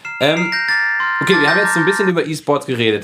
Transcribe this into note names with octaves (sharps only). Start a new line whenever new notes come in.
A#5 F6 C7 E7
D7 F7
A#5 F6 C7 E7
G6 A#6
A#5 D6 F6 A6
C6 F6
A5 D6 F6 A6
G6 A#6
A#5 D6 F6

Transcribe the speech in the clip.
Ähm, okay, wir haben jetzt so ein bisschen über E-Sports geredet.